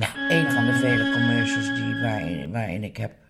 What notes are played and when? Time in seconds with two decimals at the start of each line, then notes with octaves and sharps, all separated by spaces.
0.15 C#4 G#6